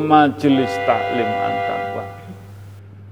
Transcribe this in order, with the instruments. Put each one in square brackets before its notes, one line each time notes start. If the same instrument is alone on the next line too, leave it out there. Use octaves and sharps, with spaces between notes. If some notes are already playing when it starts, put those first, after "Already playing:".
[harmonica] G4 B4 F5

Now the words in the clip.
majelis taklim at-taqwa